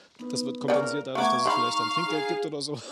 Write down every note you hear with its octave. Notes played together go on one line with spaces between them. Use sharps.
B3 D#4 B4
C#3 A#4 D5
A3 B3 E5 F5 A#5 C#6 D6 G#6
G#3 D#4 F5 A#5 B5
G#4